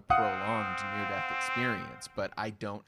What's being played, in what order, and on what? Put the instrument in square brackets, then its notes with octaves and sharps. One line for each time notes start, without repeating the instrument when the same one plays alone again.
[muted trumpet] C4 [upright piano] F5 F#5 D#6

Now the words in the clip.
prolonged near death experience, but I don't